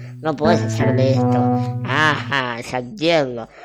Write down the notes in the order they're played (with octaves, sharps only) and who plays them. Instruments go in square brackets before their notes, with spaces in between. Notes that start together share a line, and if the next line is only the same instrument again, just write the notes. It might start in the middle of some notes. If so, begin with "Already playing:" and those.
Already playing: [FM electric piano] B2
[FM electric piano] A2 [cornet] A3
[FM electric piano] B2 [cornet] A3
[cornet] B3